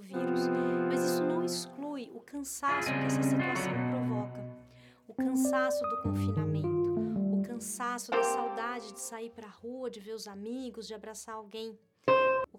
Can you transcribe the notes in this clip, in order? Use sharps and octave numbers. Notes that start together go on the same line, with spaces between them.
C3 F3 B3 C4
E4 F4 G#4
C#3 G3 C4 C#4 D#5 G#5
F4 F#4
D3 F#3 B3 C#5
B2
C4
D5
D#6
G2
D#3
F4
A3
G3
A#3 C4 G4
C5